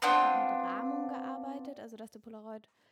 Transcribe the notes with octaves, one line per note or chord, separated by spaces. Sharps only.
B3 C4 D4 F4